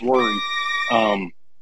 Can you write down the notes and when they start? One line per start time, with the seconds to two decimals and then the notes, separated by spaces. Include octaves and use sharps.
0.15 D6 A#6